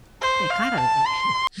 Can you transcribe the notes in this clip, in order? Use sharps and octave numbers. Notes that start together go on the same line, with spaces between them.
C5
F5
A5
C6